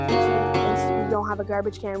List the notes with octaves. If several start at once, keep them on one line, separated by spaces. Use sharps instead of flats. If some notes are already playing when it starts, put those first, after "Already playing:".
Already playing: C#3 D#4 G#4
A#3 C#4 F#4
F#3 C#4 F#4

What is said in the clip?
to and we don't have a garbage can.